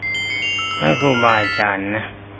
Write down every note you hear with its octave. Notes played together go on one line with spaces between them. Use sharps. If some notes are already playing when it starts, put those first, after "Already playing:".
C7
G7
C#7
F7
E6
E6
E7
E6
F6
A6
B6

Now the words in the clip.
พระครูบาอาจารย์นะ